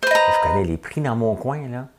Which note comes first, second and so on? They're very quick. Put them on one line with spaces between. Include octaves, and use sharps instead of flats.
C5 B4 D#5 A#5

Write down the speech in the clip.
Je connais les prix dans mon coin, là.